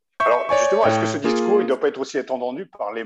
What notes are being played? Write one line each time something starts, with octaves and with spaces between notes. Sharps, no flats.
E5 C#6 G6
C#5 D5 G#5 C#6
A2 C#5 G5
A#3 F4 G#4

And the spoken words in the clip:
Alors justement, est-ce que ce discours, il ne doit pas être aussi entendu par les